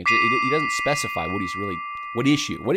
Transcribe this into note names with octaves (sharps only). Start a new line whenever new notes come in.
D6 B6 C7 D#7 F7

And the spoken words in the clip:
It, just, he doesn't specify what he's really what issue. What